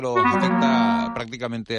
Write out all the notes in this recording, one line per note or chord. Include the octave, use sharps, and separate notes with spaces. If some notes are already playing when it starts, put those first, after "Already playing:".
F#4
B3
G3
F#3
A#3